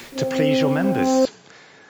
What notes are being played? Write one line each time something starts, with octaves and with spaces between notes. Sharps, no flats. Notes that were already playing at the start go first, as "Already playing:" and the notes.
C4
C4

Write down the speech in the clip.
to please your members.